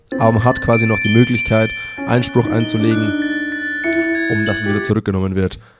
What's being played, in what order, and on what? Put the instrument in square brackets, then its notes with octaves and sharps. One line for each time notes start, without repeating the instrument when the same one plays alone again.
[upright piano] C4 [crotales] A6
[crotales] A6
D7
G7
D7
D7
[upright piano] C#4 [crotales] A6
[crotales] F#6
[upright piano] D#4
[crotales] G7
[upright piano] D4
[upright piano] D#4 [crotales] F#6
[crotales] A6
A6
[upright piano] E4 [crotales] C#7
[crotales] G#6
F#7
[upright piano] G4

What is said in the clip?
aber man hat quasi noch die Möglichkeit, Einspruch einzulegen, um dass es wieder zurückgenommen wird.